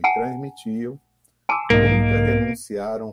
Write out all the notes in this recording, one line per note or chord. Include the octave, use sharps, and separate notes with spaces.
F#5 G#5 A5
G#5 A5 C6 D6 E6
B1 G#2 A#3 A#4 D#5